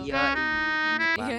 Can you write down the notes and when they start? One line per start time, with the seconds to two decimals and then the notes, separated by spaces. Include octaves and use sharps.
0.13 C#4
0.35 D#4
0.99 E4